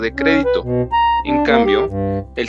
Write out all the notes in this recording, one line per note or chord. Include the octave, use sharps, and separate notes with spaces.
C#4
B4
B2
A#5
D4
A#3
G4
G2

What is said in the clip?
de crédito. En cambio, el